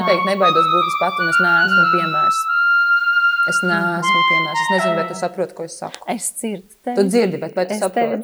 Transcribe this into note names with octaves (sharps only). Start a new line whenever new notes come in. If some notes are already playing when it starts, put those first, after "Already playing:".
Already playing: C#6
D#6
E6
D#6
D6
D6
D6
F#6
F6
F6
F#6
F6
E6
F6
C6
A#5
A#5
E5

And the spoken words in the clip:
noteikti nebaidos būt es pats, un es neesmu Jā. piemērs. Es neesmu piemērs. Es nezinu, vai tu Jā. saproti, ko es saku. Es dzirdu tevi. Tu dzirdi, bet vai tu Es tevi saproti?